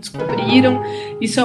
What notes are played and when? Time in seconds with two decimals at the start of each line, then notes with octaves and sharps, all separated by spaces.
0.14 C#3
0.18 D#3 B4
0.29 B2 A#4
0.34 A#2
0.39 G4
0.48 G#2 G#4
0.64 G#4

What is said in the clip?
descobriram, isso é